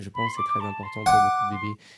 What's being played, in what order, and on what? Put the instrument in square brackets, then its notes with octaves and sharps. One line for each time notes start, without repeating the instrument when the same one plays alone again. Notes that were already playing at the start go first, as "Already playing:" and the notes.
[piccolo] B5
C6
D6
D6
A5
C6
[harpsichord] F#5 [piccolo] D6
[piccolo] C6